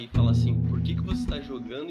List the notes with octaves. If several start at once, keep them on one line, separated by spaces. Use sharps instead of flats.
E2 A#2
B3
B3